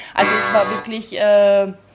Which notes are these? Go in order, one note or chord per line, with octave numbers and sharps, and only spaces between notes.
G2 B2